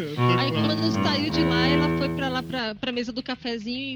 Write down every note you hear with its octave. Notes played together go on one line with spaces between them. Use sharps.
B2
A2
G2
E2